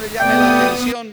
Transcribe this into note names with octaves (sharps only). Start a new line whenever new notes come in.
C3 A3 B3 D5 G5 D#6